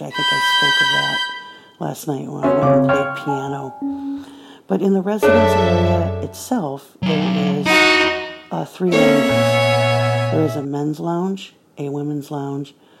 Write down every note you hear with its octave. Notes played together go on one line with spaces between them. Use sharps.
B5 G6
B3 C#4 F#4 E5 G#5 C6
C#3 C4 C#5 F5 D6
C#5 G5 C6 F6
D5 G#5 A5
C#4
F#2 D4 G#4 A4 C#5 E5 A5
F#3 D#4
D#4 E4 F#4 F#5
A#3 C4 C#4 A4 C#5 E5
A#2 B3 G#5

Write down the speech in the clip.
I think I spoke of that last night when I went and played piano. But in the residence area itself, there is uh, three lounges. There is a men's lounge, a women's lounge,